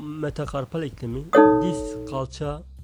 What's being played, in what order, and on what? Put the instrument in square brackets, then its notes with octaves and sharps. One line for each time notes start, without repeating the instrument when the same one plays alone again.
[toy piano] D#4 A4 C#5 D#6